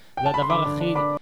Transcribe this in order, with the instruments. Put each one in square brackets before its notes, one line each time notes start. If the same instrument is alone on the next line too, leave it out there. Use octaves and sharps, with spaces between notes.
[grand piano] G5
A5
B5
C6
D3 B5 D6
D4
D4
D4 B5 D6